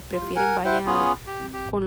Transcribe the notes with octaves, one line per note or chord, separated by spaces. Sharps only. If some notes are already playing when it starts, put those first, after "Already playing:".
F4
A#4 F#5 G#5
E4 C5 F#5 G5
B3 C#4 F4 G#4
G4
G4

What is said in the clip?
prefieren vaya con